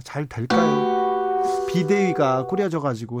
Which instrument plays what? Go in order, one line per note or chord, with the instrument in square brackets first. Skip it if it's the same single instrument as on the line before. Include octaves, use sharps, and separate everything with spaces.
[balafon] A3 [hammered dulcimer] F#4 B4 [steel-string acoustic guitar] G4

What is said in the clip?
잘 될까요? 비대위가 꾸려져 가지고 음.